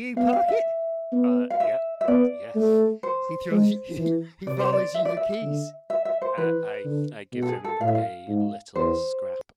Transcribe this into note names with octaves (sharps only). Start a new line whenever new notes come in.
B3 F5
F5
E5
B3
F5
E5
E5
B3 D5
A3
C5
G#3
E3
C3 D5
C5
D5
E5
D5
E5
D3
E5
E5
C5
E3 B4
D3
B2
A4
G#4
A4
A2 F5
E5
F5
G#2
E2 C5